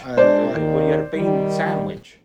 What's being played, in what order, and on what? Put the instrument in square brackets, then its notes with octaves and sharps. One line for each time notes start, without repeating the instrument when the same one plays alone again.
[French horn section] G#3 D4 [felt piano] C5 D5
[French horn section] D#2 D#3
D#3 G3